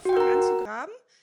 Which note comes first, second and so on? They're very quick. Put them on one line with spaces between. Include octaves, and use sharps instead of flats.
F#4 G5 F#5 A#4 A#5